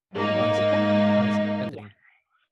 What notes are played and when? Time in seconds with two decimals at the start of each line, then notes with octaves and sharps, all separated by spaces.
0.13 G#2 A#3 D#4